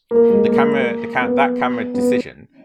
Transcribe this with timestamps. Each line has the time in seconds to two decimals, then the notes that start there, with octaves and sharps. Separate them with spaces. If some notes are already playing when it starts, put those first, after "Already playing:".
0.11 A#3
0.30 G#3
0.48 A#3
1.21 B3
1.94 B3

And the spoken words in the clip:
the camera the ca- that camera decision